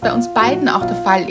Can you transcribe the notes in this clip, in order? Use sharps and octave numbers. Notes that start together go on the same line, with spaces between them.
B1 F4
A2 F3 F#4
B1 F4